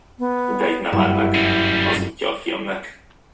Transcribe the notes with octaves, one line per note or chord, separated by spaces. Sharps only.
B3
F#1 G2 E4 E7
C#3 G3